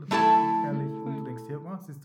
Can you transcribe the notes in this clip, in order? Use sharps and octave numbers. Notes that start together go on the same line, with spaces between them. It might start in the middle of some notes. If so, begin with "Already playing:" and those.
A3 E4 A4 A5